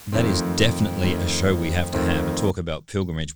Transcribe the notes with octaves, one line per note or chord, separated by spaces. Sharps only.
F2 D#3 A3 C4
F2 D#3 A3 C4
F2 D#3 A3 C4